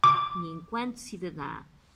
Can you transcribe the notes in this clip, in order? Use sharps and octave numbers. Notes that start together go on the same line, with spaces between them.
D6